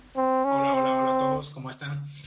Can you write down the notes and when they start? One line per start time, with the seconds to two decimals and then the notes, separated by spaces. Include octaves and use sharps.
0.16 C4
0.45 C#4
0.74 C4